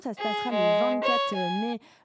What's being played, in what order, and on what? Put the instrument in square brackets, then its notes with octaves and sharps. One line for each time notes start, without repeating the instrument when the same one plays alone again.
[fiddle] G#4
G#3
C#5
G#5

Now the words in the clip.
Ça se passera le 24 euh, mai